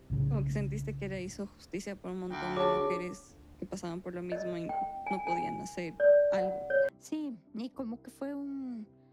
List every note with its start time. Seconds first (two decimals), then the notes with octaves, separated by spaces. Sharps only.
0.10 B1 A2 C#3
2.30 D2 G5
2.57 D4 F#4 G#4 C#5 A5 D6
4.32 D#5
4.69 G5
5.06 G#5
5.27 G#5
6.00 D5
6.37 F#5
6.70 C#5